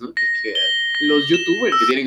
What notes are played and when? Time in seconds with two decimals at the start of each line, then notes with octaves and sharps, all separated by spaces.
0.17 A#6
0.55 G7
0.95 A#6
1.34 E7
1.72 E6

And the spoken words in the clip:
¿no? Que, que, Los youtubers. que tienen